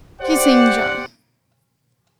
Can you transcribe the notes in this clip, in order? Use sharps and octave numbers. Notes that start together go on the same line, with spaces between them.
G4 C5 D5 F#5